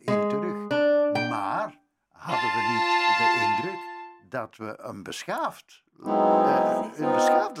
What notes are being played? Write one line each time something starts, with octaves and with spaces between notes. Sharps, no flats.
G#3
D4
G5
F4 A5
F#3 G#3 B3 C4 D#4 E4
B3 C4 D#4 F4